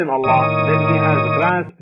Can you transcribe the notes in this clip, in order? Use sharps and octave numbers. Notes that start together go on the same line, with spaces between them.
A2 D#3 C#5 D#5 D#6